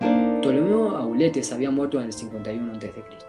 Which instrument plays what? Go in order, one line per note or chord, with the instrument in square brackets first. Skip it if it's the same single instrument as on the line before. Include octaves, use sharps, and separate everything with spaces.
[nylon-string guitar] A#3 D4 D#4 A#4 C5 D5